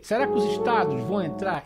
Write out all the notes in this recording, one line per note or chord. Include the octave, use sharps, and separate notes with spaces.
G#2 F#3 A3 G#4
A4